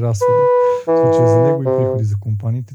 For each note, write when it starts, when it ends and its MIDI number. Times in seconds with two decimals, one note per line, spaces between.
0.21 0.77 71
0.88 1.55 52
1.66 1.96 48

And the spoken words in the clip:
разходи. В случая за него и приходи за компаниите.